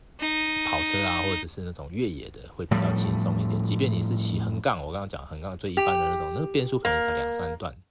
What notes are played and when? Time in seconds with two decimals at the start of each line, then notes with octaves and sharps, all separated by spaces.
0.20 D#4
2.71 A2 F3 G3
5.77 G4
6.85 A#3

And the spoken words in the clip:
跑车啊，或者是那种越野的，会比较轻松一点。即便你是骑横杠，我刚刚讲横杠最一般的那种，那个变速可能才两三段，